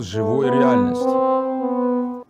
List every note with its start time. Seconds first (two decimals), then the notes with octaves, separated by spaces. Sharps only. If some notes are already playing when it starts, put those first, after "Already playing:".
0.14 A3
0.43 B3
1.01 C4
1.60 B3